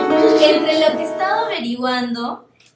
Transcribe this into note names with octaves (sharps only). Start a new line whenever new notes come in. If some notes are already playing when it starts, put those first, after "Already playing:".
Already playing: F#4 G#4 A4
D#4
E4